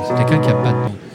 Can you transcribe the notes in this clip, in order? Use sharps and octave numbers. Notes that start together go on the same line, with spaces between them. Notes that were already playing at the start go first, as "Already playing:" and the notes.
Already playing: B3 D#4
B2 F#3
G#2
B2 C#4 B4 D#5
B2